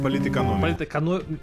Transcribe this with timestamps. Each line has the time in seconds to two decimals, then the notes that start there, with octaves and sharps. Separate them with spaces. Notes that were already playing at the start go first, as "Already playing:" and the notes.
Already playing: C#3
0.12 G3
0.39 F2 G4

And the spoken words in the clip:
Политэкономия. Политэконо...